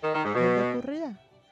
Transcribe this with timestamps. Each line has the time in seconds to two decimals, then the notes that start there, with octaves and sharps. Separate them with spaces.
0.03 D#3
0.14 D#3
0.24 G#2
0.35 B2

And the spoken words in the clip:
¿Dónde ocurría?